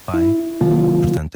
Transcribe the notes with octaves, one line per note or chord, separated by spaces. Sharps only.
E4
C3 D#3 F#3 A#3 F4